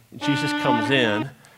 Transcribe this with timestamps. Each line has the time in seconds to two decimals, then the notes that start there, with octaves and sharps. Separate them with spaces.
0.23 D4
0.90 D#4